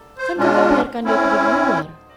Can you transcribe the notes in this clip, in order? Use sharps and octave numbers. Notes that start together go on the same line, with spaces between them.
C5
B2 G#3 C#4 D4 F4
C4 C#4 E4